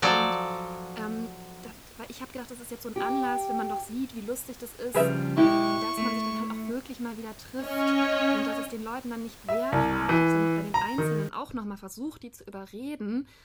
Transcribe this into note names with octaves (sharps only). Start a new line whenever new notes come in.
F3 F#3 A4 D5
G4
C#3 F3 G3 G#4 B4 E5
B1 G#3 E4 G4 C#6
A3
C#4 C#5 D#5
E5
C2
E3
A#5
D#3